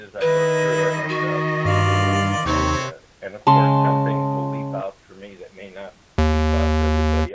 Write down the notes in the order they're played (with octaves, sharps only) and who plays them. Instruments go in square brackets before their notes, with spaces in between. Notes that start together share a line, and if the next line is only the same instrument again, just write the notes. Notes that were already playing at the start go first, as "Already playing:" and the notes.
[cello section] D#3 D#5 [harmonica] E4 [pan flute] B4
[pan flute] F#4
[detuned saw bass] G2 [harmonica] F4 D5 F5
[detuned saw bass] D#2 [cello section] C3 [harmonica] C4 C#5 [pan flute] D#4
[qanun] C#3 G#3 [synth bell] A5 C6
[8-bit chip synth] D#2